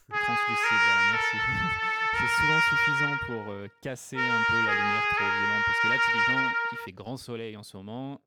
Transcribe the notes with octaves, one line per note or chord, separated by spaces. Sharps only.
G#4
A#4
A4
A#4
A#4
G#4
A#4